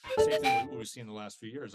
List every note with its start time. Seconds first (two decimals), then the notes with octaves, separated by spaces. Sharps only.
0.09 C5
0.17 A4 D5
0.30 D#5
0.44 G5